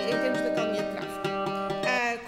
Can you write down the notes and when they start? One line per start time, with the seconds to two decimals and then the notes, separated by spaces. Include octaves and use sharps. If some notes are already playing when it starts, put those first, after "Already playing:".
Already playing: G3 C4 D#5 G5
0.12 D#4
0.34 D#4
0.57 G3
0.79 D#4
1.02 G3
1.24 G3
1.46 G3
1.70 G3
1.83 D#5